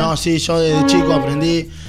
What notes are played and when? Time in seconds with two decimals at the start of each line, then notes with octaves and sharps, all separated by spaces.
0.72 C#4 A#4